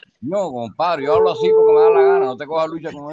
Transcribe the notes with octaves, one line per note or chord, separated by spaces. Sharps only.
A4
A4
G4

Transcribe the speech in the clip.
No, compadre, yo hablo así porque me da la gana, no te cojas lucha con